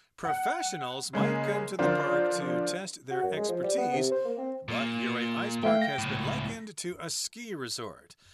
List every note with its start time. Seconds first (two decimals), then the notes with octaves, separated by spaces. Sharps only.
0.25 F#5
1.13 C#3 G#3 A#3
1.79 D3 F3 F4 A#4 C5 D5
3.11 F#4
3.23 F#2
3.37 G#3
3.48 F3
3.64 G3
3.78 B3
3.94 C3
4.12 C5
4.25 A#3
4.38 C4
4.68 A#2
5.63 A3 E5 F5 G5
5.82 A#6
5.98 C#2 A2